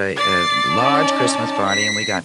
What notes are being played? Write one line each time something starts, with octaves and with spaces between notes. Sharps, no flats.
D5 A6 C7
C#4 D#4 A5
B6 C7